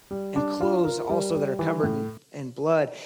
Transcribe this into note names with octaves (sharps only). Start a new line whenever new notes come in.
G3
D4
F4
A#4
G3
G3
E3
A2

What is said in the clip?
and clothes also that are covered in, in blood.